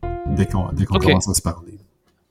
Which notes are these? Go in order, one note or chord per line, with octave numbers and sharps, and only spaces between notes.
E1 F4
D#2 C#3
E1
D#2 C#3
D2 F#4